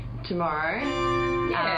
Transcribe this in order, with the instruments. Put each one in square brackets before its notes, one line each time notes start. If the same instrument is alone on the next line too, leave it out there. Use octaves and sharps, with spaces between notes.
[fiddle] C4 D6 [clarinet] F4 [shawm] D5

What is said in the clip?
tomorrow. Yeah.